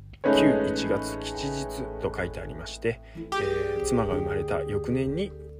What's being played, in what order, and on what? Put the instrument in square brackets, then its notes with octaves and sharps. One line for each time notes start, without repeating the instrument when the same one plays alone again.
[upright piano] G#3 A3 C#4 D#4 B4 C#5
[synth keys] G4 [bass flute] G#4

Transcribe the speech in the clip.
旧1月吉日と書いてありまして、え、妻が生まれた翌年に